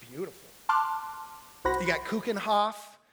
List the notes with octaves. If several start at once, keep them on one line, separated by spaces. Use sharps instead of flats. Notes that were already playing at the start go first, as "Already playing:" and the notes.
A5 C6 D6 F6 F#6
C2 F#4 C5 F#5 B5 A#6